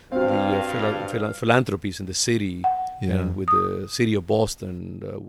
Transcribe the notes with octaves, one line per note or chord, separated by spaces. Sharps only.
G2 C4 F#4 F5
F#5
D#6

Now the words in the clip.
the uh, phila- phila- philanthropies in the city Yeah. and with the city of Boston, uh,